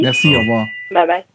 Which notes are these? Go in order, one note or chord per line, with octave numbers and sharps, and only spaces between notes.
F#7
D#7
F7
B6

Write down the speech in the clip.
Merci, au revoir. Bye bye.